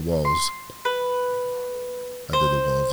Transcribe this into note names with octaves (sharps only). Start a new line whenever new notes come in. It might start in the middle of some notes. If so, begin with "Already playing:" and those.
C6
B4
C5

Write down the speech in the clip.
walls. I did the walls,